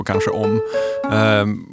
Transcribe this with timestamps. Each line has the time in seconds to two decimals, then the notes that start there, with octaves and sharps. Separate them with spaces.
0.14 A4
0.43 A4
0.74 C#5
1.04 C#4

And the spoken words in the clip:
och kanske om. Eh,